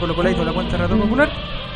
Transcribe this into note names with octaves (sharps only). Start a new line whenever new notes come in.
G3 A#3
D#2
D3 A3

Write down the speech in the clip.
Colo Colo o a la cuenta de Rato Popular.